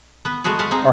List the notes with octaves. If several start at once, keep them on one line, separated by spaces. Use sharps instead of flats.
B3 B4
G#3 A3 B3 F#4 G#4
G#3 B4 F5 F#5 A5
C4 D#4 G#4